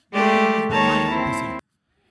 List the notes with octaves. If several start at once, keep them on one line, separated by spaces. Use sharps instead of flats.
G#3 A3 G4 D5
D#2 D#3 G#3 C#5 A5 A#5
C4 E4